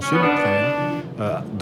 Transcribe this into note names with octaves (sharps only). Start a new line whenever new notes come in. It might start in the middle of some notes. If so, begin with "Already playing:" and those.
C#4
B3
D4